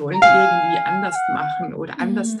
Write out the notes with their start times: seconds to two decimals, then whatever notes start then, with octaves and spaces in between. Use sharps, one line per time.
0.14 A#5
0.22 F5 G#5
1.12 G#5
1.15 F#5
1.40 F#5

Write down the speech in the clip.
wollen die irgendwie anders machen oder anders mhm.